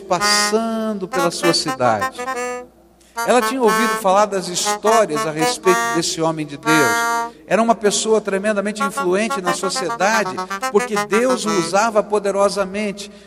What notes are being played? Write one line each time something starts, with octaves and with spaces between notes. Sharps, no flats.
G#3
C4
C#4
C4 D4
C4
C#4
C4
B3
C4
B3
A#3
A3
A3
G#3
A#3
A3
A3
B3
A#3
A#3
C#4
C#4
C#4
C4 D4
C#4
C4
A#3
A3
G3
F#3
F#3
G3
C4
B3
G#3
G3
F#3
E3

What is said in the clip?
passando pela sua cidade. Ela tinha ouvido falar das histórias a respeito desse homem de Deus. Era uma pessoa tremendamente influente na sociedade, porque Deus o usava poderosamente